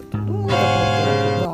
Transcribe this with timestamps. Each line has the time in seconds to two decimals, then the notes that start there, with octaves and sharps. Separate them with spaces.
0.14 G#2
0.49 G#2 B2 D3 C5 C#5 F5 F#5 G#5
1.00 C#3